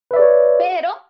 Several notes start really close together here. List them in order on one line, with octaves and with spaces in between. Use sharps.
B4 E5 D5 G#4 C#5